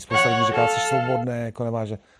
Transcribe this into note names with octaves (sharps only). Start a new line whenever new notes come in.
C#5 F#5
A4 F5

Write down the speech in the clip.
Spousta lidí říká, jsi svobodný, jako nemáš, že